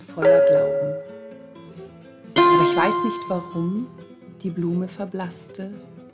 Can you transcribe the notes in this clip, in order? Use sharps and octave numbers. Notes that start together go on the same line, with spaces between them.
G#4 C#5
F4 G5 C6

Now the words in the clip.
voller Glauben. Aber ich weiß nicht warum, die Blume verblasste